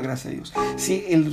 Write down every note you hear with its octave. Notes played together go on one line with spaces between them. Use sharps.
C2 G#4 G#5 A5 D6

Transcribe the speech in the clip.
gracia de Dios. Si el